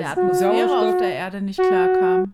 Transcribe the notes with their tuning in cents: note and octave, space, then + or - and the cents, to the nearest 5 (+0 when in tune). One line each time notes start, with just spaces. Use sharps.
F#4 -30
F#4 +5